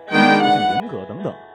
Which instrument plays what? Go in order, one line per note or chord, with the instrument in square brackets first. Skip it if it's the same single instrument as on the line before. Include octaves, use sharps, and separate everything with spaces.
[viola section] D#3 G#3 B3 D4 G5
F#5